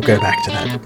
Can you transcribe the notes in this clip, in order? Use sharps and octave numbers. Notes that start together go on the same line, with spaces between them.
D3
A#5
D4
B2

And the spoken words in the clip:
go back to that.